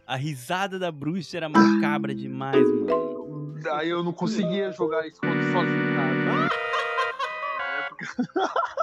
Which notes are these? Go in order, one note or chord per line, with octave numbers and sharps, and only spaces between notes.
G#3 E4 B5 E6 G6
B3 C4 D#4 F#4 G#4 A4
B4 E5 C6
A3
D#5
A#4
D3 F#3 A#3 B3 D4 F#4
A#4 B4 D#5 F5
D#5 B5
C#5 F5 F#5 G#5 B5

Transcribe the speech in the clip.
a risada da bruxa era macabra demais, mano. Daí eu não conseguia jogar esconde sozinho em casa.